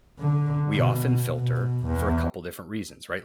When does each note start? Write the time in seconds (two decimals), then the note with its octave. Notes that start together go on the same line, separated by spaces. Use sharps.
0.19 D3
0.73 B2
1.36 B2
1.87 E2